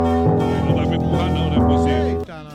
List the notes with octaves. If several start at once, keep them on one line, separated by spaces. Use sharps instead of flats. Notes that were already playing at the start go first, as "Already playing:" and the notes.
Already playing: E2
E1
E1
E1
E2